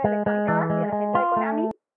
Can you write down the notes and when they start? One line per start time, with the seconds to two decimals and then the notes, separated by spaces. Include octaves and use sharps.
0.04 G#3
0.26 G#3
0.48 E3
0.70 G#3
0.92 G#3
1.15 F4
1.36 A3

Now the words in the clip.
de Electronic Arts y a la gente de Konami